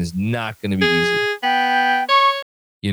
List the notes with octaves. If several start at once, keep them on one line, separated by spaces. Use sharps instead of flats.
G#4
B3 G5
C#5 C#6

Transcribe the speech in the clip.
is not going to be easy. You